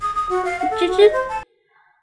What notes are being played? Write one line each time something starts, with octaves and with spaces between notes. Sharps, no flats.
D#6
D#6
F#4
F5
F#5
A4
F#4
D#5
C5
A5